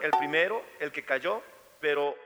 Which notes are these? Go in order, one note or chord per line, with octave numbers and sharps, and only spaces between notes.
F#4 G5 A5